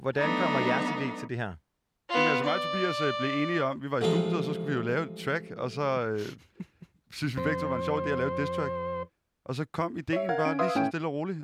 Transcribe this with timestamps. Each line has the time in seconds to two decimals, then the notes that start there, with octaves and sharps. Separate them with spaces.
0.16 F#3 A3 B3 D4 D#4 A4
2.09 B3 F4
2.44 D5
4.01 A1 A2 F3 G#3 D#4 A4
7.37 F2 C5
10.13 C#5 E5
10.29 A#4 F5 F#5 G#6
10.45 C#4 D7
10.59 B4 E5 F5 C6 D#6 E6
10.75 A2 C#4 G5 D7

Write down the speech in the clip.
Hvordan kommer jeres idé til det her? Jamen altså mig og Tobias øh, blev enige om, vi var i studiet, og så skulle vi jo lave et track, og så øh, synes vi begge to, det var en sjov idé at lave et diss track. Og så kom ideen bare lige så stille og roligt.